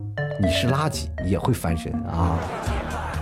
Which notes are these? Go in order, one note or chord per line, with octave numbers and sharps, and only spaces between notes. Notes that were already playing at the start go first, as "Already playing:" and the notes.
Already playing: G#2
D3 D5
D5
F#2 E5
D5
F3 C#5
D#2
G#1 D#5
F3
A#3
A#3
F#2